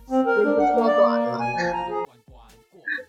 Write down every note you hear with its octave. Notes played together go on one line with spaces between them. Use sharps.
C4
A#4
D4
F#5
A#3
D5
A#3
B2
G#5
F3
A#5
G#4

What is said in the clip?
人字拖短了。